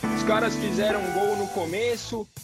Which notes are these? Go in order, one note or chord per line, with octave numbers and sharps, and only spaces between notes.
D3 A3 B3 E4 D5
G4 F5 F#5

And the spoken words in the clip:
os caras fizeram um gol no começo,